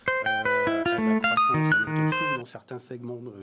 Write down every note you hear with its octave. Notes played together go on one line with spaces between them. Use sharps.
C5
G5
B4
E4
F4
A3
F5
D#6
D#3
F#6
D#3
C5